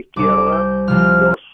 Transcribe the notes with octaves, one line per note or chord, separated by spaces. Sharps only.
C2 C3 G3 D6
G6
C2 C3 F3 F6